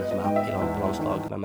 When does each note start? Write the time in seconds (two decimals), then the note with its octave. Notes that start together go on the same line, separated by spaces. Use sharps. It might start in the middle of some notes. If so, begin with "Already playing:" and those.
Already playing: G#3 B3 D#5
0.11 D#5
0.23 G#2 G5
0.36 E5
0.61 E2
0.99 D#3